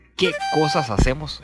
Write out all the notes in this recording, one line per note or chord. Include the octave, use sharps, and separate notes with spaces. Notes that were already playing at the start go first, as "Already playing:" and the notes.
A#4
D5
G5